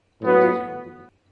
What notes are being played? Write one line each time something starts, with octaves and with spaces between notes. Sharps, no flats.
A2 F#3 B3 F#4